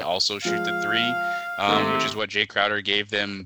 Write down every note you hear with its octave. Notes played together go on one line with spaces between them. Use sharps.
F3 G#3 F5
C3 D#3 A3 A#3